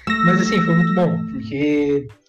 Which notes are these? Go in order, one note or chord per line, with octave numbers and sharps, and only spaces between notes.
A3 E6 A#6